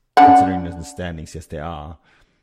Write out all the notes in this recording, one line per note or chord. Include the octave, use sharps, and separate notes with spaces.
C#4 D4 F#5